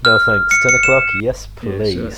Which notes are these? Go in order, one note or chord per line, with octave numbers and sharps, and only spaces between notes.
F6
C#7
C#7
E7